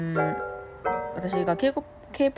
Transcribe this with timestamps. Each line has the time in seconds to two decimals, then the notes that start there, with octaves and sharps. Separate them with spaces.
0.15 G4 B4 C#5 D5 F#5 G#5
0.40 B4
0.84 G#4 A#4 C#5 F#5 A#5
1.33 G4 G5